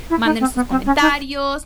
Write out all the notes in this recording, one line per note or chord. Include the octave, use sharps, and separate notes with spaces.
E4
D#4
C4
B3
C4
C#4
D#4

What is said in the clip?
Manden sus comentarios.